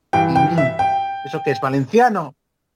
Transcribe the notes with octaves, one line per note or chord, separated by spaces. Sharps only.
G2 E3 G5
G5
E5
G5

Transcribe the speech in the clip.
Pinín. ¿Eso qué es? ¿Valenciano?